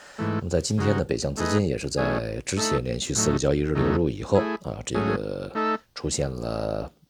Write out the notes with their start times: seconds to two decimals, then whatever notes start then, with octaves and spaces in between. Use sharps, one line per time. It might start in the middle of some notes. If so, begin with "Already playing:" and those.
0.18 G#2 E3 A3
0.78 C#3 G#3 D#4 F#4
1.37 A3 D#4 G#4 B4 D#5
1.97 E3 A3 C#4 G#4
2.57 A3 D#4 A4 E5
3.15 A2 F#3 A3 D#4
3.75 E2 C#3 F#3 A3 D#4
4.35 A3 E4 G#4
4.95 G#2 F#3 A3 C#4 G#4
5.55 A3 D#4 A4 E5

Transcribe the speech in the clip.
那么在今天的北向资金也是在之前连续四个交易日流入以后啊，这个出现了